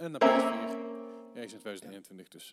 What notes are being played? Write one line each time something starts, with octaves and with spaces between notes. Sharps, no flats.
A#3 C4 C#4 E5 A#5